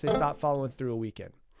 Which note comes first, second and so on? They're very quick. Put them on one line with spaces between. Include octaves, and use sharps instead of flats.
A3 G#3 C4